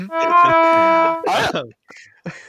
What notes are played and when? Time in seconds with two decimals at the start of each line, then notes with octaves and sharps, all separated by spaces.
0.11 E4
0.29 F4
0.47 E4